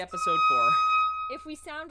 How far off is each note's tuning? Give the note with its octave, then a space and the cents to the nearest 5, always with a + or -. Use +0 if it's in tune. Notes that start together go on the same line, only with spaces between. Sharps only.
D#6 +25